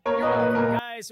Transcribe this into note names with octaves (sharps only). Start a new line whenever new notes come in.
A#3 A#4 C#5
A#2 B4 D#5
A#3 B4
A#2 A#4